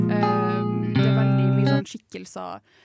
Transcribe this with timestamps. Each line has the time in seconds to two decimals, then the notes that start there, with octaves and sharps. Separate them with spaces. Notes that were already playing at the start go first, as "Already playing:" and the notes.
Already playing: A#2 F3 G#3
0.23 G#4
0.96 C3 G3
1.67 C#4